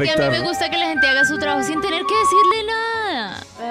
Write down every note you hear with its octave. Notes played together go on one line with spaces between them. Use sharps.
D#5
G5
G6
G4
D6
C#6
C#6